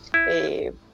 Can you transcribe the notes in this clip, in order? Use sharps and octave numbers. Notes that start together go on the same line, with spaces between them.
E4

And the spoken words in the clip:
eh,